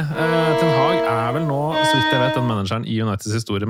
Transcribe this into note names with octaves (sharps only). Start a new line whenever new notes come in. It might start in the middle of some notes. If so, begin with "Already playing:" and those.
A#3 E4
D#4 D#5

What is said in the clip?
Eh, Ten Hag er vel nå, så vidt jeg vet, den manageren i Uniteds historie